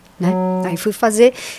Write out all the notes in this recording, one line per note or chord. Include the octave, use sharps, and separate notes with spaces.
F#3